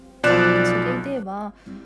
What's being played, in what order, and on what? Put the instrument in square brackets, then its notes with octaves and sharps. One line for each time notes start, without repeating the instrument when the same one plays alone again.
[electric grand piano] B1 F3 D5 F#6 E7